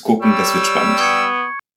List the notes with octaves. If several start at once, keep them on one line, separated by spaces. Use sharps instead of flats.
G3 C#5 E6
B3 C#6 G#6 C#7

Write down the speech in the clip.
gucken, das wird spannend